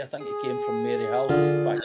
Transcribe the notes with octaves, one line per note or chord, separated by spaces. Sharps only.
G#4
D3 F4